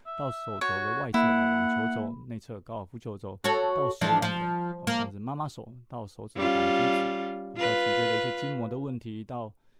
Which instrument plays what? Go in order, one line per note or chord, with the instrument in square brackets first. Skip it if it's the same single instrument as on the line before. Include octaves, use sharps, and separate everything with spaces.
[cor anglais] E5
[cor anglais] F#4 [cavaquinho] C#5
[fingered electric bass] A#3 [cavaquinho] E4 [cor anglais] F#5
[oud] F#4 A4 C#5
E3 F3 D4
F3
A#3
[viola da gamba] G3 C#4 F4
F4 B4